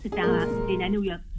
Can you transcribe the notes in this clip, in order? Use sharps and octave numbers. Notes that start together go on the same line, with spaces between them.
G#4
A#2 G#3 A#4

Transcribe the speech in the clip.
C'était un, c'était une année où il y a,